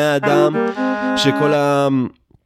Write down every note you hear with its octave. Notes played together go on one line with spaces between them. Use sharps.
G#3
G3 F4
G3 A#3
G#3 C4
C4
C#4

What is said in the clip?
האדם, שכל ה...